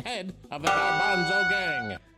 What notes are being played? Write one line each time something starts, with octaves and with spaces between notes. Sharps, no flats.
G3 F#5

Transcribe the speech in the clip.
head of the Garbanzo gang.